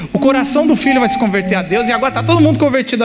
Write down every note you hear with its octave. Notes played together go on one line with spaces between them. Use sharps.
C#4
B3
G5
F#3
F#5
A2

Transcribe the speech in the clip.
o coração do filho vai se converter a Deus e agora está todo mundo convertido